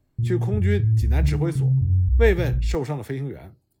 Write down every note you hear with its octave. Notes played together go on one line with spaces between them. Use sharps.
A#2
F#2
A2
C#2
D3
C3
F#2
B1
B2
A1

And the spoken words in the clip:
去空军济南指挥所慰问受伤的飞行员，